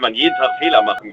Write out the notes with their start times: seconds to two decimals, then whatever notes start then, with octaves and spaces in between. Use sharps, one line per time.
0.22 F#5
0.64 F#5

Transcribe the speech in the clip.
man jeden Tag Fehler machen